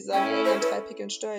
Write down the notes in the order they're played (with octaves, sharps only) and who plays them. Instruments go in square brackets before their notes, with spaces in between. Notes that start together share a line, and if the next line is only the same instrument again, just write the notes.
[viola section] C#4 E4 A4 [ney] G5
[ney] C5
B4